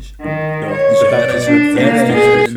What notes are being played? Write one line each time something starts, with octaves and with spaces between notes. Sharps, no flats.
D#3
C#5
D5
D4
A#3
G#4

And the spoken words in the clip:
ist. Ja, Ist er, ist äh, nicht- er nicht